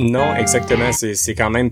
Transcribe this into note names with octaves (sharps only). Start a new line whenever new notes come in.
F#2 C#3 A3 G#4 F5
G4
C#2 A2 C3 D#3 G#4
A#5